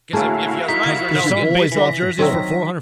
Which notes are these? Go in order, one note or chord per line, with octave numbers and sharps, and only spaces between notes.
D2 A2 A#3 E4 F#4 G#4 F5 A5
D#4 A#4 B6
E3 A#6
D#3 F#3 C4 C#5 E5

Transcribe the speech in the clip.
Because if if Yasmani 'Cause- 'cause They're They're Grandal, selling baseball jerseys for four hundred